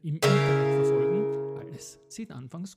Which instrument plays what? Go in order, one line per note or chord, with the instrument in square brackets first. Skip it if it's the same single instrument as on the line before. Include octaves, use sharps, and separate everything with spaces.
[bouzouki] C#3 E4 A#4 F5